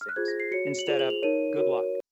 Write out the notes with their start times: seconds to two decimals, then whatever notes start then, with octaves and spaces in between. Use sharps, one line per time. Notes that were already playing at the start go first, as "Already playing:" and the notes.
0.01 F6
0.09 F#6
0.16 F4 G#4 C5 G#6
0.28 A#6
0.40 C7
0.51 F#4 C#5 C#7
0.79 F#7
0.87 F4 G#4 C5 F7
0.99 F#7
1.10 F7
1.22 D#4 A#4 C#5 D#7
1.57 F#4 A#4 C#5